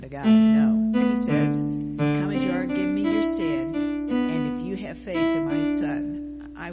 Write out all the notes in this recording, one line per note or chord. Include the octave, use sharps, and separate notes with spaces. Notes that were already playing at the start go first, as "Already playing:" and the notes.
A3
B3
D3
D3
C4
D4
E4
E4
D4
B3
E4
D4